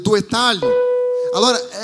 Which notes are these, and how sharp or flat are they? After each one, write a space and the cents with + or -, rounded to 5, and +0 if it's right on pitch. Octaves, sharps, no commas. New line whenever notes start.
B4 +5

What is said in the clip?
due tagli. Allora